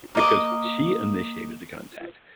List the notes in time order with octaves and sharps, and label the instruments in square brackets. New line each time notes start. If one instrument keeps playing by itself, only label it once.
[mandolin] A#3 D#5 D6